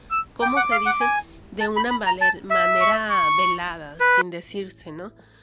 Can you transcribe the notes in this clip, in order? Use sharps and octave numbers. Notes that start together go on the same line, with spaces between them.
E6
G5 D6
F#5
F5
F#5
G#5
A5
B5
B5
A#5
A5
E5
C#6
C#6
B4